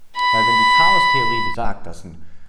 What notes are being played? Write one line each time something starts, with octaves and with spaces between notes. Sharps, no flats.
B5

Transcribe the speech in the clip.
Weil wenn die Chaos-Theorie besagt, dass ein,